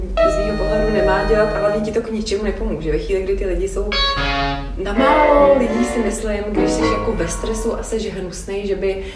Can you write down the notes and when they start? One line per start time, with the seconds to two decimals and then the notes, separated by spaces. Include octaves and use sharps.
0.17 D#3 D#5 E5
3.93 C#5
4.17 C#3
4.95 F4 A4 C5 C#5 D#5 E5
5.35 D#2 B2 G3 C#4 D#4 G4
5.65 B3 D4 F4 F#4 A4 D5
6.55 D#3 F#3 B3 C#4 D#4
6.79 G#2 A#4 C#6 B6